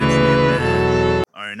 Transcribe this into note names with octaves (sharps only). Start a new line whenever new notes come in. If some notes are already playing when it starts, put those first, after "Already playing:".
Already playing: D2 C#3 E3 B4
E2 B2 F#3 A4